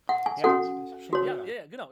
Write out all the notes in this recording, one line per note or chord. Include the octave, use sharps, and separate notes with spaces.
F#5
G#5
C#4 F#4 A4 F#5
F#4 C#5